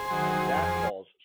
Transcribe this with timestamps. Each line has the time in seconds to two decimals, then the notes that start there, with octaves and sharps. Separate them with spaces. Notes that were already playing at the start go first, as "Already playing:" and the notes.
Already playing: G#4 C5
0.10 D#3 F#3
0.56 F2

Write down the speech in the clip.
and that falls